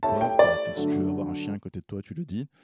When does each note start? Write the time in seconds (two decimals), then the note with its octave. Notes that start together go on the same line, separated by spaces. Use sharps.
0.03 A3 E4 G4 C#5 E5 A5
0.21 G5
0.39 D5
0.75 G2 D3 F#3 A3 D4